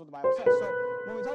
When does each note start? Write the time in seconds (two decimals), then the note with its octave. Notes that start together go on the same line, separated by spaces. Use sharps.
0.24 C5
0.46 B4